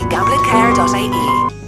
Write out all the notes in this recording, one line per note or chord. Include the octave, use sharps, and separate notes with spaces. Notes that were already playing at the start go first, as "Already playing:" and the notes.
Already playing: A#2 F#3 B3 B5
C#6
C#6
B2 G3 B3 C#6
D6
C6
B5
C6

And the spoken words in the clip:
Gamblingcare.ie.